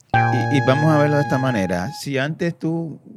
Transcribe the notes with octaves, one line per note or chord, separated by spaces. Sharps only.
A#2 G5 G#5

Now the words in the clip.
Y, y vamos a verlo de esta manera. Si antes tú,